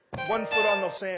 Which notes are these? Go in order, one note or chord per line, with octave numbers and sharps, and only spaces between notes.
C5 G5
D#5
A#4 D5
D5 F5 A5
C5 D#5
A#4 D5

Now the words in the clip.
One foot on the